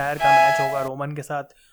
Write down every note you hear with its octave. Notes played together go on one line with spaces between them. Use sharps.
E5 G#5